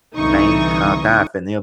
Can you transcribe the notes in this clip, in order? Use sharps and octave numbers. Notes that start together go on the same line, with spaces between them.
C2 D3 E3 D#4 C#6 D#6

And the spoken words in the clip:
20, 30 ans à finir.